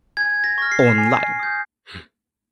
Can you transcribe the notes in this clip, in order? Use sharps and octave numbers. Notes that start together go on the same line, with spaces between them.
G#5 G#6
A#6
C#6 F6
C7
G#5
D#6 G6